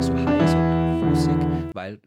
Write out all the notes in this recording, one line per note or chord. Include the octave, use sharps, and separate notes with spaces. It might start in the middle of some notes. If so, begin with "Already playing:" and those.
Already playing: E2 C3 E3
D4
E2 E3 E4
E2 D3